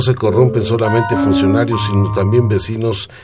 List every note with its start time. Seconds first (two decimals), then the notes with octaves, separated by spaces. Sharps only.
0.24 A3 A4 C5
0.84 F5 A#5 B5 F#6
1.12 C#4 D5 E6
1.71 G#2 A#5 C6 D6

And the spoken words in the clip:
se corrompen solamente funcionarios, sino también vecinos